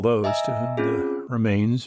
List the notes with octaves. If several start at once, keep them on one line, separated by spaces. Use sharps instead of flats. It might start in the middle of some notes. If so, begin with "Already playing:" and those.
D#5 E5 G#5 A#5 E6
C4 C#4 F4 G#4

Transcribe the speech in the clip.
those to whom the remains